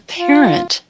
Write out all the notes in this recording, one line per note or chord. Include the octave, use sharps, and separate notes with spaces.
F4